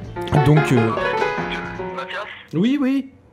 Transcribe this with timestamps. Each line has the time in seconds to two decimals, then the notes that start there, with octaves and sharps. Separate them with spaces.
0.16 F3
0.36 F#4 A4
0.56 D2 F4 G#4
0.77 F4 G#4
0.96 F#3 C#5
1.05 B4
1.13 A4
1.21 G#4 B4
1.38 F2
1.79 F#3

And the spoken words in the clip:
Donc, euh, Oui, oui.